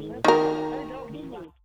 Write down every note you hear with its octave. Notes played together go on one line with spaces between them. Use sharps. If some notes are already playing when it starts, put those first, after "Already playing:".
D#3 A#4